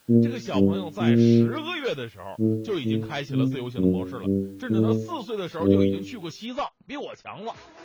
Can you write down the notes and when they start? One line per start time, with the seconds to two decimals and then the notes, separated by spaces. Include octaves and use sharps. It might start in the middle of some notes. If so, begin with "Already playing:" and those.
0.09 A#2
0.55 G2
1.00 A#2
2.39 A2
2.85 A2
3.31 C3
3.78 F#2
4.24 G2
4.70 A2
5.62 G2